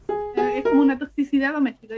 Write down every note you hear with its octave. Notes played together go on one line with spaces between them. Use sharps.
G#4
G#4
A#4